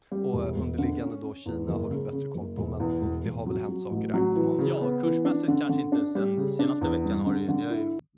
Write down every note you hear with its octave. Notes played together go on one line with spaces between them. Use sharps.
G3
E1
E1
D3
C#4
C#4
E2
F#1
C#3
C#3
F#1
E1
E2
E1
E1
F#3
F#3
A1
F#3
E3
C#3
B3
E3
D4
D3
D3
D4
G3
C#3
D4
E2
G2
D3
D3
E4